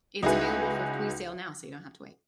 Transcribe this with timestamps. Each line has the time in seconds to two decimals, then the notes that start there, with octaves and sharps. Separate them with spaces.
0.23 C#2 D#4 E4 F#4 G#4 B4